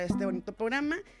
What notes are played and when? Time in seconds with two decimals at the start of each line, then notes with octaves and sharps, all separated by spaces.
0.10 G#3
0.12 G3
0.15 B3